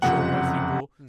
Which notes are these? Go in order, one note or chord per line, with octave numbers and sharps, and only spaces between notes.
F#1 F2 C3 F#5